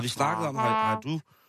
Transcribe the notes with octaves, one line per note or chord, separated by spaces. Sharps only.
A2
A3